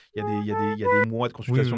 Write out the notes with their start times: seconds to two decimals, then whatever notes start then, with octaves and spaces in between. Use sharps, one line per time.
0.16 G#4
0.49 A4
0.83 B4